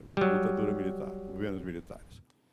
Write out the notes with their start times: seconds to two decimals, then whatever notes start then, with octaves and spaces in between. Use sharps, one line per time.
0.17 F#3 G3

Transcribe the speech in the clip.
ditadura militar, governos militares.